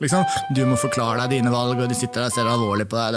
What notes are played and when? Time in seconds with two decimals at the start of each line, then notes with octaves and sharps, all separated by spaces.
0.12 G5
0.56 D5
1.08 B3
2.33 C6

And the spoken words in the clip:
Liksom. Du må forklare deg dine valg, og de sitter der og ser alvorlig på deg.